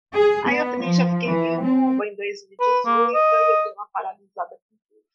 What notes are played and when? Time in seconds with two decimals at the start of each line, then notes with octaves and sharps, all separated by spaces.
0.14 G#4
0.48 B3
0.81 F3
1.28 E3
1.66 C4
2.60 B4
2.86 A#3
3.14 D#5